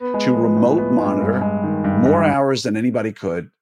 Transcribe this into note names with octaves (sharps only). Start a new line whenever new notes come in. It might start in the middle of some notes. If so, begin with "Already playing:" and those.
Already playing: B3
G#3
F3
A2
B3
G#3
G2
G#3
D#3
G2
G2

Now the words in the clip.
to remote monitor more hours than anybody could.